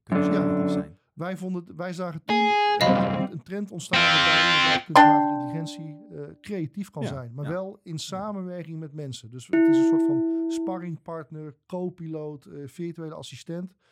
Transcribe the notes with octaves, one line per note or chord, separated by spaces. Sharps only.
F#2 D3
G#4
C2 F#2 G3 C4 D#5 F5 B5
C4 F4
D4 G5 C6
E4